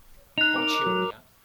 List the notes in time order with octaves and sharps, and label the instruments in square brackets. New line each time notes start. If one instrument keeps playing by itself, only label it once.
[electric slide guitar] D#4 [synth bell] F#6 F7
[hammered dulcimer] A#4 D6
[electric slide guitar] F#3